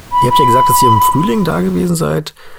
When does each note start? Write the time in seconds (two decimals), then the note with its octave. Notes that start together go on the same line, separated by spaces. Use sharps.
0.11 B5
0.29 B5